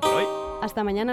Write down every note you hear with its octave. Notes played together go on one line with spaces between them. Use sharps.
D#4 G4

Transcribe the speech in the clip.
por hoy. Hasta mañana